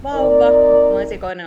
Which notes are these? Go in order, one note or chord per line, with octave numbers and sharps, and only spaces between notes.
C4 D#4 A#4 D5